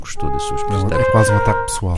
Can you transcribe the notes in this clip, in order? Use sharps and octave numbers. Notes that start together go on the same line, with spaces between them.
G#4
C5
A#4